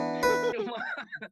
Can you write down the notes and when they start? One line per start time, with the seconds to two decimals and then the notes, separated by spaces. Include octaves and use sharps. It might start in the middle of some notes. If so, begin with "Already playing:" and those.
Already playing: E3 B3 D4
0.23 B4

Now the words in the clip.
Tem uma,